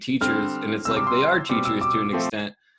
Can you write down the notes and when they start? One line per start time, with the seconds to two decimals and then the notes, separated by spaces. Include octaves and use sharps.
0.21 D3 G3 C4 F6
0.85 C3 G3 C4 E6
0.96 D6
1.07 C6
1.49 B2 G3 C4 D6
1.65 E6
1.81 D6
2.13 F3 A3 C4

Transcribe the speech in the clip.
teachers, and it's like they are teachers to an extent,